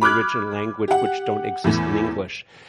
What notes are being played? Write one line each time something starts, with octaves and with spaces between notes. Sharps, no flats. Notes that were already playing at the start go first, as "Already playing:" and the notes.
B5 D6 F6 F#6 G#6
G4 F#5
E2 A2 E3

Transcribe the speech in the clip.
the original language which don't exist in English.